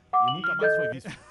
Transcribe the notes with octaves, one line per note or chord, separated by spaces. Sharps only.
F#5 D6
F#7
F6
A4 D#5 G6